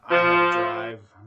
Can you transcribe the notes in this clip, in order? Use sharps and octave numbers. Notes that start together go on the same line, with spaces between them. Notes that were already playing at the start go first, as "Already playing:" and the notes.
F3